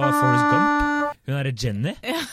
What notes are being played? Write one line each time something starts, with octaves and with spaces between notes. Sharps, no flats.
D4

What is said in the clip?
Forrest Gump. Hun derre Jenny.